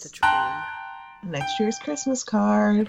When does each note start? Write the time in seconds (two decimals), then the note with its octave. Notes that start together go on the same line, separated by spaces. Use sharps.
0.23 G5 A5 A#5 C6 F#6
1.41 G5